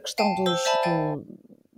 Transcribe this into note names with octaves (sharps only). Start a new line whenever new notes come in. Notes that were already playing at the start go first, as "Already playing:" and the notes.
F5 G5 A5 D#7
C5 E6 G7
C5 D5 E5 G#5 A5 B5
F5 G5 A6 D#7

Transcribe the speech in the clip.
questão dos, do,